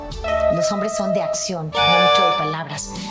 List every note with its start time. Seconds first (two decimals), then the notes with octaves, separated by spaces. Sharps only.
0.24 D#5 E5
1.75 A#4 D5 F#5 G#5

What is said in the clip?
los hombres son de acción, no mucho de palabras,